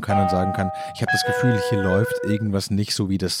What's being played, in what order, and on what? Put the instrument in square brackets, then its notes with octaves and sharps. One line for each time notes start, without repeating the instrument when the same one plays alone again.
[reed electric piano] D#5 G5
F#5 G#6
[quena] B4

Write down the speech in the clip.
kann und sagen kann, ich habe das Gefühl, hier läuft irgendwas nicht so, wie das